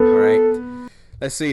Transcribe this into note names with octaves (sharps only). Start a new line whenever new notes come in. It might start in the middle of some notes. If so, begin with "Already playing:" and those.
Already playing: B3 A4